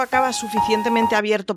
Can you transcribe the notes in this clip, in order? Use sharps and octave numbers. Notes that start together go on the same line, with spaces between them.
G#5
A#5
A#5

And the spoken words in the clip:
acaba suficientemente abierto